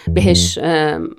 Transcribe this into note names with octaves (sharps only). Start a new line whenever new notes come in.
E2
G2
F2